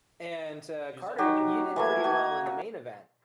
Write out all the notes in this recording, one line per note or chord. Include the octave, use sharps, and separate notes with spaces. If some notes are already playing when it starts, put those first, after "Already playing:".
F#3 D#4 F#4 G4
E3 A3 A#3 G#6
F#4 G#5